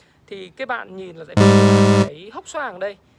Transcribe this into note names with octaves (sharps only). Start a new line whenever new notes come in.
G#2 G3